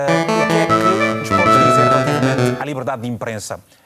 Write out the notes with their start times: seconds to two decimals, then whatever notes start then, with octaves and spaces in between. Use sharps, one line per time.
0.08 E3 D5
0.28 A3
0.39 D5
0.49 E3
0.69 A2 E5
0.84 E5
1.00 D5
1.31 G2 E5
1.38 D5
1.45 A2 E5
1.55 C3
1.61 B2
1.77 B2
1.91 C3
2.07 D3
2.22 C3
2.38 B2